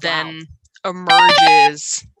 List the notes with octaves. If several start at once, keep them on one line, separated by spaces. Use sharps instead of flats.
G5
A#5
D5
G5
G#5